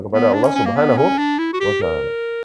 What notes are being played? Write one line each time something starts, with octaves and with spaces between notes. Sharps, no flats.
B3
D4
C#4
C#4
A#3
B3
C#4
D4
E4
F#4
G4
A#4